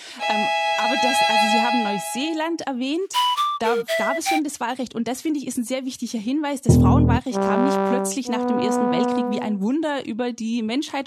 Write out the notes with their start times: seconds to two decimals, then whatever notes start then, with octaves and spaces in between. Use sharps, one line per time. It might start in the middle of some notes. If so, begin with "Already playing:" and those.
0.20 E5 G#5
3.14 B5
3.37 D6
3.64 A#4
3.88 E5
4.25 G5
6.69 E1
7.34 G3
8.26 B3